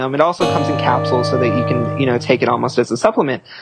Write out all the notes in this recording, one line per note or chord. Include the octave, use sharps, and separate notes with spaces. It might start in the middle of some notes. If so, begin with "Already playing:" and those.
G#2 D#3 A#3 C#4 F#4 D5